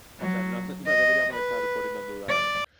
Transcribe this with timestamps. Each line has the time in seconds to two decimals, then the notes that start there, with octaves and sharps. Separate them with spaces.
0.20 F#3
0.86 D#5
1.33 B4
2.29 D5